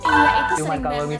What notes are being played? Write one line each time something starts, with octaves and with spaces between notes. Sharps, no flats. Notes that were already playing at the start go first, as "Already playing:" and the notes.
A5 B5 F#6 G6